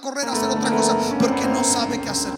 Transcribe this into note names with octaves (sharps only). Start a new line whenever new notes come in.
A#3
G1 A3 B3
D3 A3
A#3
F2 A3 B3
G1
D3 C#4
C4
G1 B3
A#3 C4
G1
G1
C#2
C#2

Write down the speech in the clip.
correr a hacer otra cosa porque no sabe qué hacer.